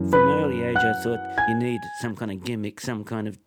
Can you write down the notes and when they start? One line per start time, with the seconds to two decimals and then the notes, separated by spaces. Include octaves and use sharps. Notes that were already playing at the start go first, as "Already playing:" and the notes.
Already playing: F#2 E3
0.13 B4 B5
0.75 F#5 F#6
1.38 G#5 G#6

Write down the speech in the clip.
From an early age, I thought you need some kind of gimmick, some kind of